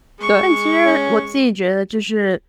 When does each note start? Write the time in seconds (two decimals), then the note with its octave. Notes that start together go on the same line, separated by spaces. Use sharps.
0.19 G#3 C#6
0.85 C#4